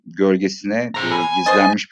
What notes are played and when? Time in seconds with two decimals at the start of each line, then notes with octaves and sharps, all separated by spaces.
0.95 C5 A#5
1.12 G#5 B5
1.46 C5 D#5 A6